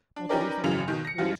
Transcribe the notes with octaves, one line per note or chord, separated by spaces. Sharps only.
D4
C#4 D#4 G4 A#4 B4 D5
G#1 F#2 C#3 E3 F#3 F7
B2 D#3
A#6 C#7
F#2 E3 F3 G3 F4 F#4